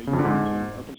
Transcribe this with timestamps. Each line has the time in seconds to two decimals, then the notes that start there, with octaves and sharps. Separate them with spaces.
0.07 C#3
0.13 F2
0.19 D3
0.25 G#2